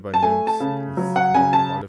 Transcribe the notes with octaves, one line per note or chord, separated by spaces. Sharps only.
A5
A3 G#5
A5
C#3
F#3
F#5
C#3 G#5
A5